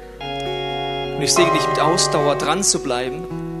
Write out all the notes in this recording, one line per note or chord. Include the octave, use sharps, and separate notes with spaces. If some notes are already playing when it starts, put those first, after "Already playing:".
C#3 F5 G#5
D3 G4 G#4 D#5 E5 C6 D#7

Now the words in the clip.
Und ich segne dich mit Ausdauer dran zu bleiben,